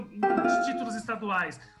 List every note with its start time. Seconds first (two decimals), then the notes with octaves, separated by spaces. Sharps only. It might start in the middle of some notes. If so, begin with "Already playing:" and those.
0.23 G4
0.30 F4
0.37 E4
0.44 F4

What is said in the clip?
Em, em títulos estaduais